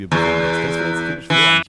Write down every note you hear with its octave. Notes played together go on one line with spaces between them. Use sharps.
E2
E3